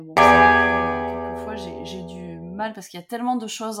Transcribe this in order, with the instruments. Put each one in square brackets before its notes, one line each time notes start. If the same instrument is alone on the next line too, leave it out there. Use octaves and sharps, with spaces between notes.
[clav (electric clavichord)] E2 [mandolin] G4 D5 G#5